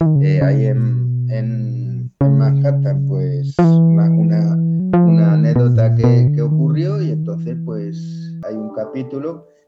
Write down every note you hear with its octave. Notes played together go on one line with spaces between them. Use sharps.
E3
D#3
C#3
D3
C#3
C3
B2
C#3
F3
E3
F#3
F3
E3
D#3
B2
A2
A#2
B2
D3
D#3
D3
D#3
E3